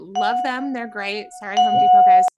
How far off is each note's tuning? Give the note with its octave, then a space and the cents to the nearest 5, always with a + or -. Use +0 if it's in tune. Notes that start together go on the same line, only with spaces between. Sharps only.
F#5 -15
F#5 -20